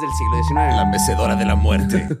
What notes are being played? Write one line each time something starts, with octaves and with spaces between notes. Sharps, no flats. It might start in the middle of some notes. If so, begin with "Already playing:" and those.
Already playing: A5 C6
D#2
D#3
A#5
D#2 F#5 A5
G3
D#2
G3
D#2
G3